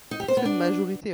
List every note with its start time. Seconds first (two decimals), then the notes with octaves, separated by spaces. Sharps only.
0.11 D#4
0.20 G4
0.28 C5
0.37 B3
0.45 D4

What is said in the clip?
presque de majorité.